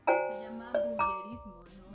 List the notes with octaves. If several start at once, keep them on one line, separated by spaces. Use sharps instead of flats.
F#4 C5 D5 G5 G#5 A#5
D5
A#5 D6